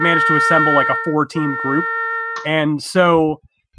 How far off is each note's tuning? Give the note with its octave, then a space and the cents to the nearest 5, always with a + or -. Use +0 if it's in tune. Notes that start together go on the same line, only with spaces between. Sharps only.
A#4 -35
A#4 -35